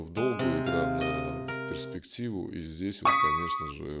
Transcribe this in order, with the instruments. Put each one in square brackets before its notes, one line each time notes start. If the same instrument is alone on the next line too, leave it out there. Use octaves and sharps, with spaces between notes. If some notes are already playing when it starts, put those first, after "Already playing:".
[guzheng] G#3
C3
F5
D#5
A#4
[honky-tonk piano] C#6 D#6 B6